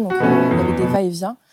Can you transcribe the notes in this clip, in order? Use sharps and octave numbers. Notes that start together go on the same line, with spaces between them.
F#4
B2 A3 C#4
E2
B2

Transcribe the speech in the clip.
Donc euh, il y avait des va-et-vient.